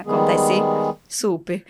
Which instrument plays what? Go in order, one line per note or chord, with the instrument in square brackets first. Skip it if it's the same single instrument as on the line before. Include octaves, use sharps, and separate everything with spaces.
[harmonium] D#3 G3 G#3 B3 G#4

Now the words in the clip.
Acontece Super.